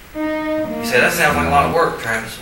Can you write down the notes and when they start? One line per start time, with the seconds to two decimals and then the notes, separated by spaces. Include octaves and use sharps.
0.18 D#4
0.69 A#3
1.01 F3
1.34 E2